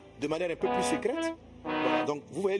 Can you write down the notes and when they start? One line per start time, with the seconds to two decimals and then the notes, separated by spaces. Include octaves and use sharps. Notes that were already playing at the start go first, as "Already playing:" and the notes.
0.61 C#3 G#3 B3
1.13 E4
1.65 D#3 F#3 B3 D#4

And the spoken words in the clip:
de manière un peu plus secrète. Voilà, donc vous voyez